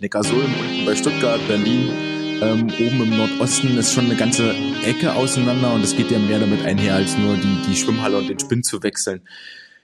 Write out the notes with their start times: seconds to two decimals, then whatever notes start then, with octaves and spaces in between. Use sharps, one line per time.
0.24 D#3 G3 C#4
0.34 C4
0.44 A#3
0.51 F3 G#3 C4
0.61 A#3
0.65 C4
0.78 F3 G#3
1.07 D#3 G3 C#4
1.33 D#3 G3
1.40 F4
1.47 D#4
1.56 D#3
1.61 C#3 F3
1.77 G#3
1.88 D#3 G3
2.69 D#4
3.11 C#4
3.51 C3 D#3 C#4
3.79 C3 D#3
3.84 C#4
3.92 C4
4.05 A#2 C#3
4.33 G#2 C3 C#4
4.60 A#2 C#3
4.74 D#4
5.08 C4
5.15 C#3 F3 C#4
5.32 D#3
5.42 C#3 F3
5.69 D#3 G3
5.96 F3 G#3
6.23 F3 G#3
6.51 D#3 G3
6.77 D#3 G3 C4
8.37 C#3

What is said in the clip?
Neckarsulm unten bei Stuttgart, Berlin, ähm, oben im Nordosten ist schon eine ganze Ecke auseinander und es geht ja mehr damit einher, als nur die, die Schwimmhalle und den Spinn zu wechseln.